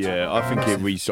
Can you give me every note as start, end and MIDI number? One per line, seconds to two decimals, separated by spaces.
0.04 0.14 42
0.04 0.14 45
0.04 0.14 78
0.04 0.14 89
0.20 0.31 56
0.35 0.54 42
0.35 0.54 70
0.35 0.54 72
0.35 0.54 76
0.35 0.54 77
0.35 0.54 84
0.56 0.75 56
0.56 0.75 60
0.56 0.75 72
0.56 0.75 74
0.56 0.75 75
0.56 0.75 79